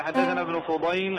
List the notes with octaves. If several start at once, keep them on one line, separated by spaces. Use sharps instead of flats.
C4